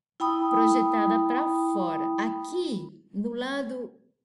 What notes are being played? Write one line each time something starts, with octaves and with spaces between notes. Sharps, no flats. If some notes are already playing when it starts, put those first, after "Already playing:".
E4 G5 B5 D#6